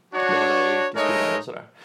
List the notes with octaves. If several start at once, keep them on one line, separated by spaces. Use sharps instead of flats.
D4 F#4 C#5
G#3 A3 D#4 A#4 C#5 D#5